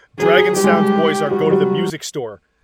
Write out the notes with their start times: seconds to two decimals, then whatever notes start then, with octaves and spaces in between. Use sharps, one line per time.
0.19 F#3 G#4
0.38 F#3
0.56 G3 G4
0.64 G#3
0.71 G3
1.31 G3 F#4
1.41 F#3
1.51 G3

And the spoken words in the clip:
dragon sounds boys are go to the music store